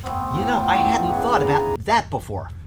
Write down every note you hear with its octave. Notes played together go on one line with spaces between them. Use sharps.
G#3 A3 B3 C4
A2 F4 G5
B2
F#2 G4 C#6
C#3 E3 D4 G#4
G#4 D5 A#5